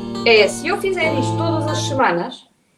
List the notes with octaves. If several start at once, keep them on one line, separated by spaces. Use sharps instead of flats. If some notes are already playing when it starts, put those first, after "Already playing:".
Already playing: A#2 G3
G4
F#4
A2 F3
F4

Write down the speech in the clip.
é, se eu fizer isto todas as semanas,